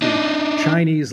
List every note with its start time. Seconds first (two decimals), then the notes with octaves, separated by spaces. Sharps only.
0.02 D4 D#4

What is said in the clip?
the Chinese